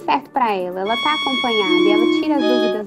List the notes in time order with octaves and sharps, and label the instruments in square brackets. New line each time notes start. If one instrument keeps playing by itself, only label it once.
[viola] C#6
[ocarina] D#4 [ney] F4
[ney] F#4 [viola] D#5 G#5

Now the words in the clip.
certo para ela, ela está acompanhada e ela tira as dúvidas